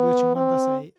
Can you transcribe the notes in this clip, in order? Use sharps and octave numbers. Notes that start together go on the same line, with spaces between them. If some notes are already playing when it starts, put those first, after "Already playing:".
Already playing: B3
C4